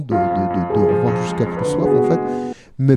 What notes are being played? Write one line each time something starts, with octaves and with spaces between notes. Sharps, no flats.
F2 F4
F2
F2
F3 G#4
F3
F2
G#3
F2
B4
D3
G#4
B3 F#4
G#3
B3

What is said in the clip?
de, de, de, revoir jusqu'à plus soif, en fait mais